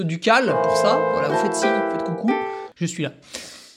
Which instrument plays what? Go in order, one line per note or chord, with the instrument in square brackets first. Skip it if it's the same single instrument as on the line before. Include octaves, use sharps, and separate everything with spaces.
[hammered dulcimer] A2 E3 B5 [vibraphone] A#4 F5 G#5 [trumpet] C5
[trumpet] E4 [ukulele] F#4 C5 A5
[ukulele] G4 B4 C5
G4 A4